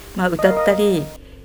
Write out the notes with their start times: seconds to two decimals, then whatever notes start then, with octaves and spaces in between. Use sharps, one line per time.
0.39 D#5
0.45 F5
0.51 A#4
0.57 D#5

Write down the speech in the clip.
まあ、歌ったり